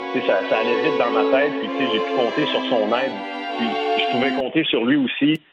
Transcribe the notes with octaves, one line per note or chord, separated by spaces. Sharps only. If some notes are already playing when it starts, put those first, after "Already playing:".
Already playing: A#3 C#4 F#4 B4 C#5
C#4 F#4 A4
A3 C#4 F#4 A4
C#4 F4 A4 C5 D5
C4 E4 G#4
B3 D4 G4 E5 F#5
F5 G5
D4 F#4 A4
C4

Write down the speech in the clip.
ça, ça allait vite dans ma tête, puis tu sais, j'ai pu compter sur son aide. Puis je pouvais compter sur lui aussi.